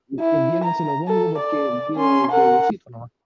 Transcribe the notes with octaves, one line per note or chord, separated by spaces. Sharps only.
E4
A#5
A4
D5
C#4 C6
A#4 F#5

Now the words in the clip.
Y el 10 no se lo pongo porque el 10 es de Diosito nomás.